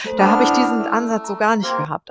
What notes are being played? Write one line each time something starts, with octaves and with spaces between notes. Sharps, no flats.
A3 A4 C5
B3 D4 B4 F6
C#4 E4
A3
A#5
A#3 C4 G4 A#4 G#6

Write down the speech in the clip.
Da habe ich diesen Ansatz so gar nicht gehabt.